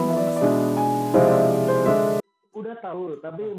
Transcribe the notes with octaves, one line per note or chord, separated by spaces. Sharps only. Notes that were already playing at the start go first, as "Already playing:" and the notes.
Already playing: E3 B3 E4 B5
E5
D5
D5
B2 G#3 D4 E5
G#5
C3 F3 G#3 C4 E4 F5
D5
E5
C5
D3 G#3 D4 E5